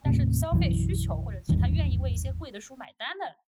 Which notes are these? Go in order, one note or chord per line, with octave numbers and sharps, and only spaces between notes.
D#2 A2 C3
B1 F#2 E3
G#1 E2 G2 D#3